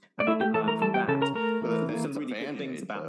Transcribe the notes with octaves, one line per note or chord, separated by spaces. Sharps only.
D5
A3 E4 E5
G4 G5
E3 A4 A5
A#4 A#5
G3 A4 A5
G4 G5
C#3 A4 A5
A#4 A#5
A3 A#4 A#5
E3
A#3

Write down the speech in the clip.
and they can learn from that. But so there's some really good things about though.